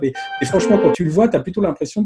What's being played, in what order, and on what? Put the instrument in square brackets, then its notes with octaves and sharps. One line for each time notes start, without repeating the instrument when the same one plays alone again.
[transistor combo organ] G5
[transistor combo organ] A#3 [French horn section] C4 A4